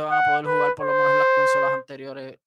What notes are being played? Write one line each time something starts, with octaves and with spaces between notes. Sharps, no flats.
F#5
B4
C5